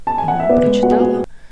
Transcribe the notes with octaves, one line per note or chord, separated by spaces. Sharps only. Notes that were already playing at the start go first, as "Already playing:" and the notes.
A5
G#5
F#5
E5
B3 D5
G#3
B3 F#4 F#5
G#4 G#5
B3 F#4 F#5